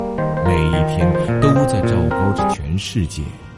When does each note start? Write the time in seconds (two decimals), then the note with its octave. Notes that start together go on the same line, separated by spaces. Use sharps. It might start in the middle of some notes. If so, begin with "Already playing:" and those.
Already playing: G3 A#3
0.18 D#3 C5
0.37 C5
0.46 F4 A#4
0.73 D#3
1.01 F3 C5
1.15 C5
1.28 A#2
1.42 D#5
1.56 C4 C5
1.83 A#2
2.11 C4 A#4
2.38 G3 G#4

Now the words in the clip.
每一天都在昭告着全世界，